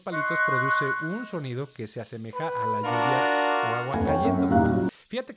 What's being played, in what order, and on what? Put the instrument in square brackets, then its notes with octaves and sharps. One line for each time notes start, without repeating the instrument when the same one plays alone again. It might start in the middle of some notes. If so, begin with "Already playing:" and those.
[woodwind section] D#5 C6 C#6 [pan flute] F#6
[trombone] B4
[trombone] D4 [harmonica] F4 F#4 A#4
[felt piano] F1 D2 G#5
C#5 G5 C#6
F#2
E2 A#2 G3 D#4 F5 F#6
F#3 C#4